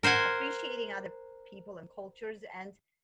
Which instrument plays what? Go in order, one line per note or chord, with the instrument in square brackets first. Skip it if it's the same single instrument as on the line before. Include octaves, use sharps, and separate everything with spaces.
[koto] A#4 C5 F#5 G#5